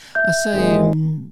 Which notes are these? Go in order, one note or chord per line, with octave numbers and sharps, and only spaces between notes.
E5 G6
G#1 D#2 G#3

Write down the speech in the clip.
Og så, øh,